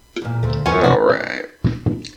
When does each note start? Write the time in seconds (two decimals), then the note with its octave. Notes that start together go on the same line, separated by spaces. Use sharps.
0.22 E2 A#2
0.43 D2 A3 C4
0.66 E2 C#4 F4 B4 C#5
0.84 F#2 C3 D#3 F3 D4 E4 F#4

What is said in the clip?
Alright.